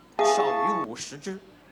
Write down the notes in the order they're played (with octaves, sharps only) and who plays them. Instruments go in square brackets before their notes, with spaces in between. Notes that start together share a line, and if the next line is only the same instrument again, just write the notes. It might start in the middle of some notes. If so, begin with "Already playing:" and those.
[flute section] E4 C#6 [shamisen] G#4 [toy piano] E5 F5 D#6 [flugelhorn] A5